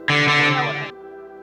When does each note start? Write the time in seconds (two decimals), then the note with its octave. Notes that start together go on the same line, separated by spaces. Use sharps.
0.10 D3
0.28 D3